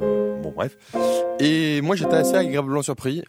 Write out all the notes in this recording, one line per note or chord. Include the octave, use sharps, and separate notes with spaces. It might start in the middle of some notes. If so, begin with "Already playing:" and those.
Already playing: G#3 C5
A#3 F4 C5
G3 C4 F4